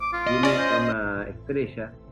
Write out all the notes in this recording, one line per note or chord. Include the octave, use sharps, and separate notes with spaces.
D6
F4
D#5
C#4 D5
C5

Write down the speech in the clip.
tiene una estrella